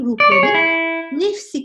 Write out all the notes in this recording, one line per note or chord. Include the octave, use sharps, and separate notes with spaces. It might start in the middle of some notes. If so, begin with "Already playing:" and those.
D5
C#5
G#4
E4